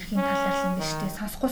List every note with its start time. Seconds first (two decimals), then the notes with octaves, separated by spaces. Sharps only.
0.16 C#4
0.79 D#3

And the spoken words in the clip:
эрхийн талаар л юм биш үү сонсохгүй